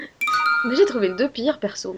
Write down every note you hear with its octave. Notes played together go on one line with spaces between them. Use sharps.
D7
D#6
F#6
A#5
F6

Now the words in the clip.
Mais j'ai trouvé le deux pire, perso.